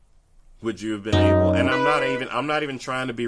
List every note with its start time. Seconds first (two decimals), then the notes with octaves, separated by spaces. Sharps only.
1.13 F#2 D#4
1.71 B4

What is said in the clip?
Would you have been able and I'm not even I'm not even trying to be